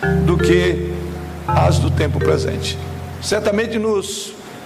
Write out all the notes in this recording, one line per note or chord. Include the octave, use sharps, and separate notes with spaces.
D#2 D3 F3 G4
F4 A4
F2 C3 D#3
G4 A#4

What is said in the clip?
do que as do tempo presente. Certamente nos